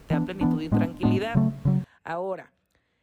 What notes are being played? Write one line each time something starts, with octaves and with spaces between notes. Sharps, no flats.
E3 B3 D4
E3 B3 D4
A2 G#3 B3 D4
A2 G#3 B3 D4
C#3 F#3 A3
C#3 F#3